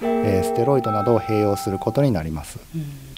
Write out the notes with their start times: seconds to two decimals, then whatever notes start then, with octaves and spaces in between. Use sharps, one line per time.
0.01 A#3 G#4 A#4 E5 G5
0.84 G5 E6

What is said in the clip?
えー、ステロイドなどを併用することになります、うん、